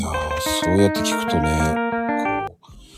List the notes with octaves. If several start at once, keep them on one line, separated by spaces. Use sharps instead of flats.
C5
C5
D#4
D#4
D#4
A3
A#4
A#3
A#4
A#3
A#4
A#3
D4
G4